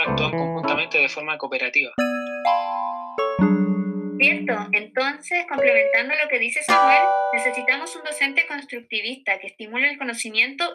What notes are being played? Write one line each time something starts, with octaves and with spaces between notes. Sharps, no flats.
C#2 A3 B3 C5 D5
E3
C#4 E4 A4
B3 D5 E6 G#6 D#7
F5 G5 A5 B5 C6
A4 C#5 C#6
F#3 G3 D4 G#4
C#5
B4 D5 G5